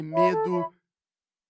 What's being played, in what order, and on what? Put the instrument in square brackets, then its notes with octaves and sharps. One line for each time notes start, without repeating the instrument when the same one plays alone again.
[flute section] C#5 E5 B5
A4
C#5 E5 B5